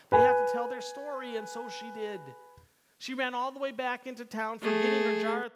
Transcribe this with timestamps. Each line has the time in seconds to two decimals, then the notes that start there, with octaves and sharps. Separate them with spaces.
0.12 B4 G#5
4.62 A3 G#4